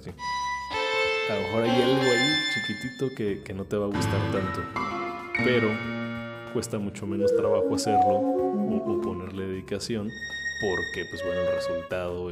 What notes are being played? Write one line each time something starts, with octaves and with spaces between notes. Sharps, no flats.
B5
A4 C5
C4 C#4
A6 C7
G#1 F2 A2
E6 A#6
B5 C#6 D6 E6 C7
F4
A#2 A#6 C#7
E4
B4
A#4
C#5
C#4
F#5
C5
C#4
F#4
G#3
A3
F4
A#6
C#5